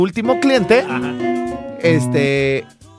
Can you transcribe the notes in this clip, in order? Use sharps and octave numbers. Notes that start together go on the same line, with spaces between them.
F4
F#3
B3
F4
C#4
B2